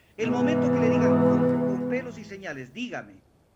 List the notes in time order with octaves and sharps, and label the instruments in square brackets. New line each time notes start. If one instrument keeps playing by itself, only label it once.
[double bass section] G#2 C3 E3 [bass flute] B3